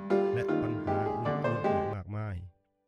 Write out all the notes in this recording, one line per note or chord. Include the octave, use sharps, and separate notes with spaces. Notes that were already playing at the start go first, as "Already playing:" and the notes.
Already playing: G2
G3 F4
D#3 F4
G#3 G4
G#4
D3 D5
C5
G#3 G4